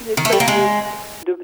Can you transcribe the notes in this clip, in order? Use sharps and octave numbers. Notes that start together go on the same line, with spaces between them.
D#3
A3
G3
A#3
G#3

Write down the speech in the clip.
une espèce de, de,